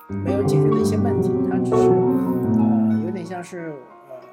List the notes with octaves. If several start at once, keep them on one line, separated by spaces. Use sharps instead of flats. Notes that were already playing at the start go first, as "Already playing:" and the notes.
G2
C4 G4
D3
A3
G2
B2
F#3
C4
B2
B2 F#4 A4
F#3
C4
B2
A2